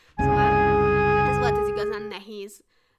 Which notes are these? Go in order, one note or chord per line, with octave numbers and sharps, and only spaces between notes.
F#1 C2 C#3 G#4 G#5